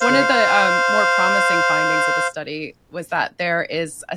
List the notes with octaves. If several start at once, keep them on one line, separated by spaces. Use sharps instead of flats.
C5 F5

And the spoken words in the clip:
one of the um, more promising findings of the study was that there is a